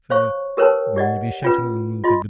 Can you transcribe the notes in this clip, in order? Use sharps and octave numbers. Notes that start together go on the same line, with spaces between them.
C5 C#5 F5 C#6
G4 A#4 B4 C#5 G5 A5
G4 D5 D#5 F#5
C#4 F4 B4
F4 D#5 C6